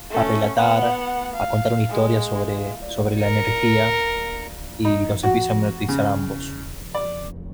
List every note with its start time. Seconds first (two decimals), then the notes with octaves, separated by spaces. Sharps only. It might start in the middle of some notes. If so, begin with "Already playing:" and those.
0.11 A3 C#4
0.56 B3 F#5
1.33 F5
1.90 G#3
3.21 A#4 C#7
4.85 D#4
5.23 F#4
5.88 C#3
6.95 D5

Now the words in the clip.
relatar, a contar una historia sobre, sobre la energía y los empiezo a hipnotizar a ambos.